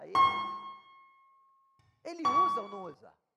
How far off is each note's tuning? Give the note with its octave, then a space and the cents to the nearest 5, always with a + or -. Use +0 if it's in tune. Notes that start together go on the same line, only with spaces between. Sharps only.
C#6 -45
C#6 +30